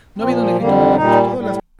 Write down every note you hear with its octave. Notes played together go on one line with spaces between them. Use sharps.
A#2 F3 C4
F2 D3 G3 A#3
A#2 G3 D#4
A2 G3